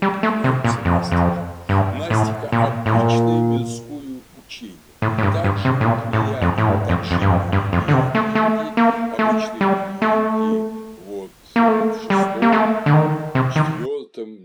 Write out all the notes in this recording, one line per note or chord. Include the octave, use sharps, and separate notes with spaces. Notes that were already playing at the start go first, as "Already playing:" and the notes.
G3
A3
C3
A#2
F2
F2
G2
A2
A#2
A2
A#2
A2
A2
G2
G2
C3
A2
A#2
A2
F2
A2
G2
F2
F2
G2
F2
G2
F2
D3
C3
A3
A3
A#3
A3
G3
A3
A#3
A3
G3
A#3
A3
D3
D#3
C3
D#3